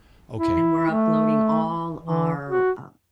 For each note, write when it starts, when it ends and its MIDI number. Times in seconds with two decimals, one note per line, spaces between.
0.39 0.87 64
0.91 1.72 57
2.02 2.32 52
2.49 2.71 66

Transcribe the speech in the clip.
Okay. And we're uploading all our uh,